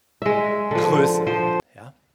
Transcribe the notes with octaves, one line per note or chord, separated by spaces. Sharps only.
G#3 E5
D3 F3
F3 C5